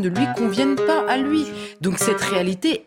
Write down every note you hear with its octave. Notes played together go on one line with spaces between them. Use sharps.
B2 B3
G3
G3
G#3
G3
G3